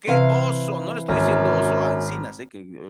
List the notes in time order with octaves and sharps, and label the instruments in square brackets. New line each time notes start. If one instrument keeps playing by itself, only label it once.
[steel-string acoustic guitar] C3 E3 F5
[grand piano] G#1 [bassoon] F#2